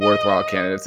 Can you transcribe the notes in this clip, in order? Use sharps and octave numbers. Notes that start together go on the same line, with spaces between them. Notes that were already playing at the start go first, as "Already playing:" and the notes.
Already playing: D#5